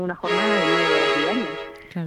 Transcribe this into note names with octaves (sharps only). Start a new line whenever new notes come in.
E4 G#4 A#4 C#5 E5